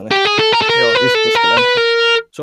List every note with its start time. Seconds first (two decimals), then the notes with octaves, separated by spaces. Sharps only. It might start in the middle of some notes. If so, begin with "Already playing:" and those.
0.11 G4
0.25 G#4
0.39 A4
0.52 A#4
0.61 A4
0.69 A#4
0.95 B4
1.15 A4
1.35 A#4
1.57 B4
1.77 A#4